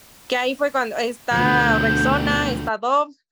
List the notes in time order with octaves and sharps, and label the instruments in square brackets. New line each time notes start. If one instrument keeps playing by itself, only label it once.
[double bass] D2 [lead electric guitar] B2 F3 [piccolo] G6